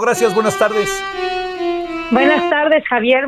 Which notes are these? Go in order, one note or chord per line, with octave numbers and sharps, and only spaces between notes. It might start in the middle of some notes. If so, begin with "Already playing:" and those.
F#4
G4
G4
F#4
F4
E4
F4